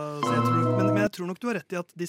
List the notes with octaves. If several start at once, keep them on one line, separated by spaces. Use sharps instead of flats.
A#2 B3 C6 E6
D#4 E5